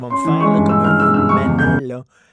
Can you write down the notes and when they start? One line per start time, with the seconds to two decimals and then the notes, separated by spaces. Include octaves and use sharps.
0.10 C#4 C6
0.25 E3
0.40 G#3 C#6
0.55 G2
0.69 C#4 E6
0.84 E3 F6
1.00 G#3 E6
1.14 G2 E6
1.29 F1 C#6
1.44 E2
1.58 C#3 G6